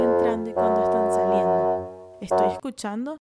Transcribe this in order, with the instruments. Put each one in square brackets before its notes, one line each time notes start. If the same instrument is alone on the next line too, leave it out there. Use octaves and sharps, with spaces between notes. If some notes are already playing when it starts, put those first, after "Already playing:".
Already playing: [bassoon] F2
F#2
F#2